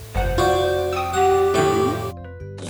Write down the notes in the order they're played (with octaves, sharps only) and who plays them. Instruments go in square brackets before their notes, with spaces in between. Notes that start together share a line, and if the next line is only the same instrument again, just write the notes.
[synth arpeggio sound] G1 F#5 [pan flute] C5
[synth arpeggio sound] F4 [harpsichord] F#4 D5
[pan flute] G5 [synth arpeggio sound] D#6 E6
[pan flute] G4 [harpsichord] F#5
[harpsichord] A2 G5 [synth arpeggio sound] D#3 A3